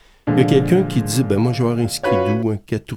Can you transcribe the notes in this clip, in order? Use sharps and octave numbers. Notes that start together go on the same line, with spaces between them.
A#2 D3 F3 G#3
C#4 F4 F#4 B4 C#5